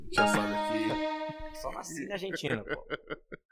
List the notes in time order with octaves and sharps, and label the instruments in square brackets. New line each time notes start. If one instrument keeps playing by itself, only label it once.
[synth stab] G#3 G#5 F6 [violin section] D#4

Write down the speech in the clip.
A gente já sabe aqui. Só nasci na Argentina, pô.